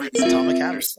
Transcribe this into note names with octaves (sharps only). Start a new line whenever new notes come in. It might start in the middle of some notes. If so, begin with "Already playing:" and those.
C4 F4 A#4 E5